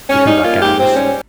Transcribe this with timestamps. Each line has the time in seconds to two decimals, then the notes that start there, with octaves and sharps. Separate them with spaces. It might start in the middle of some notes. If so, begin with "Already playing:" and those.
0.09 G#2 C#4
0.26 G3 D#4
0.44 A#3 F4
0.62 G#2 G4
0.79 G#2 C4
0.96 G3 C#4